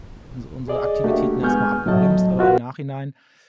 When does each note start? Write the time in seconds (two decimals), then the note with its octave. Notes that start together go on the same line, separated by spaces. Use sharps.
0.68 G#4 D5 D#5
1.04 A3 A#3 D4 F#4 G4
1.42 G#3 B3 G#5 C#6 F6 G6
1.86 A2 F#3 A3 E4 D#5 A5
2.39 F4 F#4 A#4 B4